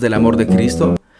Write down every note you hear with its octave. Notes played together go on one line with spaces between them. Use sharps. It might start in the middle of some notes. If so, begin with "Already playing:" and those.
D#2
F#2
E2
F2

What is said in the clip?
del amor de Cristo?